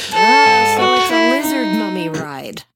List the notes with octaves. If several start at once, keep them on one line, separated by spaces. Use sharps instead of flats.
A4
F#4
E4
D#4